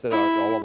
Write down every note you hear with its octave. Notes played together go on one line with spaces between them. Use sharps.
E4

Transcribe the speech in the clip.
to our, all of